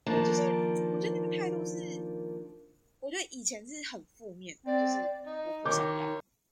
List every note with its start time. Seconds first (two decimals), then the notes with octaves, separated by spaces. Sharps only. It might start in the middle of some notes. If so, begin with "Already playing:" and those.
0.06 D#3 F3 A#3 D4
4.66 C4 D5
5.27 D#4
5.65 D#3 A#4 C#5 D6 G6